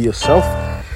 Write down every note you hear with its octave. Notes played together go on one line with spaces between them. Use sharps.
D#1 D5 A5 F7 G7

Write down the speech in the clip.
yourself.